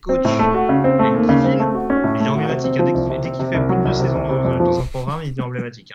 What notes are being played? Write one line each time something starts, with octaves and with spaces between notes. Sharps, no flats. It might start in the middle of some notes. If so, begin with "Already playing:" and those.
C4
A2
A3
F#4
C#3
C4
A3
D#2
C#3
C4
A3
F#4
C#4
A2
A3
F#4
C3
C4
F3
C2
C3
C4
C3
C2
F#3
C2
C3
C2
C3
F2
F3